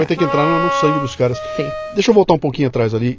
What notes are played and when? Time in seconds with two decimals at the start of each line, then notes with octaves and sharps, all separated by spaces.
0.19 C#4
1.33 D#5